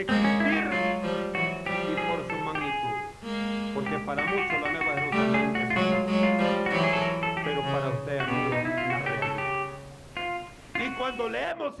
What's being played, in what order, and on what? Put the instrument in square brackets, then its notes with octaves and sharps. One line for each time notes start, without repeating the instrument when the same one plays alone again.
[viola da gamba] G#3 A#3 [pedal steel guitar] C4
[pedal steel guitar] C#4
E4
G4
F#4
[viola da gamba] F#3 G#3 [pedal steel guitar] F4
[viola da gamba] F3 G3
[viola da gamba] E3 F#3 [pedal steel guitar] F#4
[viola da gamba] F3 G3 [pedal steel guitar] G4
[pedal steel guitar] G#4
A4
G4
G#4
[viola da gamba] G#3 A#3
[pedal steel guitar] G4
F#4
G4
F#4
F4
F#4
F#4
F#4
[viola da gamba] G3 A3 [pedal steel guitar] G4
[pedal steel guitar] G#4
F#4
F4
[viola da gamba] F#3 G#3 [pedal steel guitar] F#4
[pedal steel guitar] F4
[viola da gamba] F#3 G#3
[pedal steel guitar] F4
[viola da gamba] F3 G3
[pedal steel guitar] F#4
[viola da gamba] E3 F#3 [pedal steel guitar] G4
[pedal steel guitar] G#4
A4
A#4
A4
G4
G#4
[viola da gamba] C#3
[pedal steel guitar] F#4
[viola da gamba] B2 [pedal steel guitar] G4
[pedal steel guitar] D#4
E4
F4
[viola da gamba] C#3 [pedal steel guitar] F#4
[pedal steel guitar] G4
A4
G4
F4
F4
F#4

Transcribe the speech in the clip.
existir y por su magnitud. Porque para muchos la Nueva Jerusalén es utópico, pero para usted y mí es una realidad. Y cuando leemos